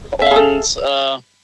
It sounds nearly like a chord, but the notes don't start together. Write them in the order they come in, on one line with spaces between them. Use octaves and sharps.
E5 F5 G#4 A4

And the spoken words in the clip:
Und äh,